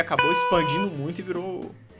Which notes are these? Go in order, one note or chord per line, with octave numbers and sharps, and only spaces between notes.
B4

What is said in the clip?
acabou expandindo muito e virou